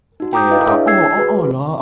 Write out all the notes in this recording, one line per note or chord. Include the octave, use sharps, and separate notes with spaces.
D#4 F#4
G5 A#5 D6 D#6 G6
E4 B4 D#5 F5
D4 E4 G#4 C#5 E5
E6 G#6 C7
F#4 G#4 B4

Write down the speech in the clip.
Okay, uh, oh, oh, oh lah.